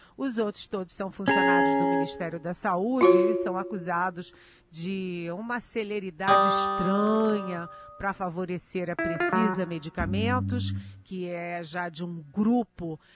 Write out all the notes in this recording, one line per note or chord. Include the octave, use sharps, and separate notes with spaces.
C#4 G#4 A#5
F4 F#4 C#5
G3 D5 D#6
E4
F4
F#3
G2 C#4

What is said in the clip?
Os outros todos são funcionários do Ministério da Saúde e são acusados de uma celeridade estranha para favorecer a Precisa Medicamentos, que é já de um grupo,